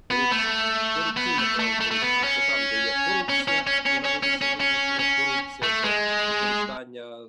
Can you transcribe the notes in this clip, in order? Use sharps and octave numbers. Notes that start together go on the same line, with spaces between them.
B3
A3
B3
A3
A3
A3
A3
B3
C#4
C#4
C#4
C#4
C#4
C#4
C#4
C#4
C#4
C#4
A3
G#3